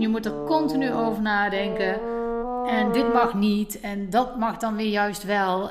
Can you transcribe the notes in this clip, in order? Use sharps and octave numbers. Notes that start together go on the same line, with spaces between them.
D3
D#3
A3
A#3
B3
A#3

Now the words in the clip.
Je moet er continu over nadenken. En dit mag niet. En dat mag dan weer juist wel.